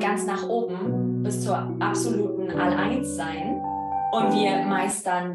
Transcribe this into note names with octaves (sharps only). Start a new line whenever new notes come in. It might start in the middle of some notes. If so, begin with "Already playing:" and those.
Already playing: F#3 F#4
B2 F#3 B3
E4
G4
F#4
C#5
E2 D3 G3 D4 B4
C#5
B4
B4
G5
A5
G5
E3 B3 D4 G4 B4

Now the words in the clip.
ganz nach oben bis zur absoluten All-Eins-Sein. Und wir meistern